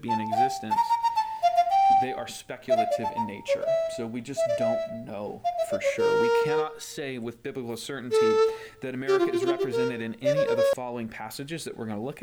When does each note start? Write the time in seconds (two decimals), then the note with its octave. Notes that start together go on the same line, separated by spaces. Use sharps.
0.09 A5
0.32 F5
0.36 G5
0.71 A5
0.76 A#5
0.90 A#5
1.03 A#5
1.16 A5
1.43 F5
1.56 F5
1.70 G5
2.70 E5
2.77 F5
2.91 D5
3.04 A5
3.16 A#5
3.48 C#5
3.62 D5
3.66 E5
4.37 E5
4.48 D5
4.60 E5
5.44 F5
5.58 E5
5.71 D5
5.84 C#5
5.98 A#4
8.11 A4
9.07 G4
9.19 F4
9.32 F4
9.41 G4
9.46 F4
9.59 G4
9.72 A#4
10.25 D5
10.35 C#5
10.46 A#4
10.57 C#5